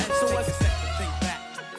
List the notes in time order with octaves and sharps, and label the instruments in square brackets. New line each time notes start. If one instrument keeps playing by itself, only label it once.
[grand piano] C#5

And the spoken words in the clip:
so what's the think back?